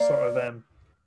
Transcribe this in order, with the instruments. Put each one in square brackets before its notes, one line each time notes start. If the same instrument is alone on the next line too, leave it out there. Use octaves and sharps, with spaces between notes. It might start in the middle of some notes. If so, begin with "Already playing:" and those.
Already playing: [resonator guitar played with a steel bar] A#3 D5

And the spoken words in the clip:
sort of, um,